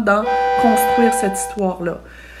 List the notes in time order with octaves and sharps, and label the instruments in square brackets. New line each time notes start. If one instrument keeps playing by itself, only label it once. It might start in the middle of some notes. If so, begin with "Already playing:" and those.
[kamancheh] B4 G5